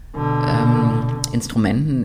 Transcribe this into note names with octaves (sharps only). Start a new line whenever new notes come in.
B2 D3